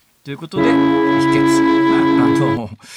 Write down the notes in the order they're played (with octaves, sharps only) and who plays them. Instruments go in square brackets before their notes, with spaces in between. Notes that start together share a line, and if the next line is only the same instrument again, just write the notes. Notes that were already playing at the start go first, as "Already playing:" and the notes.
[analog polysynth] C#3 [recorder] E4